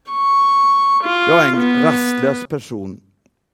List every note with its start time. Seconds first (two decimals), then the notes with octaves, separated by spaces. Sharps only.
0.11 C#6
1.04 F4
1.57 B3